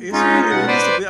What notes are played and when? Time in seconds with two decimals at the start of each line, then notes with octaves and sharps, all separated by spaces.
0.13 G#3 C#4 D#4 F4
0.50 B2 F#5
0.67 B4 C5 D5